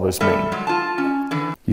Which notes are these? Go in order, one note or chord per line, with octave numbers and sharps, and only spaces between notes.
G3 A4 E5
F#3 G#3
F4 A5
C#4
D3 E3